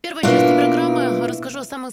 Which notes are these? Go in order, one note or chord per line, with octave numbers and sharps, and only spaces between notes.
B2 A#3 D4 E4 F4